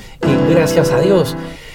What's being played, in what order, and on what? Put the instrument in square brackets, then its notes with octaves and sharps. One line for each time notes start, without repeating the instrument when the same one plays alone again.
[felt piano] G2 D3 C4 [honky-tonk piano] E3 [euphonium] B4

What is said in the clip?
gracias a Dios.